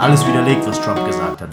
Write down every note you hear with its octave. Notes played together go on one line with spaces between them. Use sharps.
E3 F#3 G#3 B3 F#4
E3 E4
D#4
D#4
F#3 F#4